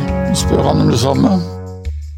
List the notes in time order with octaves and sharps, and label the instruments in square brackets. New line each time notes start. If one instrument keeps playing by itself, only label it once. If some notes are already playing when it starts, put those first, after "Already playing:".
Already playing: [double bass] G#2 [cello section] C#3 F#3 C#4
[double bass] F#2